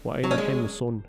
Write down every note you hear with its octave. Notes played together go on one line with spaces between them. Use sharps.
F#3
C#4
G#3